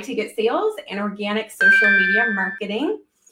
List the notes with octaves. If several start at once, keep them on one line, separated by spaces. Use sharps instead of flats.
G6
D7
A6